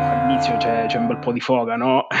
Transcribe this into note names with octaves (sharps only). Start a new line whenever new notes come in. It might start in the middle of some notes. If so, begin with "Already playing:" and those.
Already playing: F2 D3 F5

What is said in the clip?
All'inizio c'è, c'è un bel po' di foga, no?